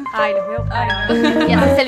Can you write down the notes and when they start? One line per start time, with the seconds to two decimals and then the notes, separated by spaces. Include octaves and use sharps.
0.06 C6
0.19 D5
0.36 D5
0.58 G#1
0.75 A#5
0.90 G#6
1.09 A#3
1.36 D#4
1.48 F2
1.62 C#4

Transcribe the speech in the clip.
Ay, los voy a buscar Ay, no. ahora. Y haces el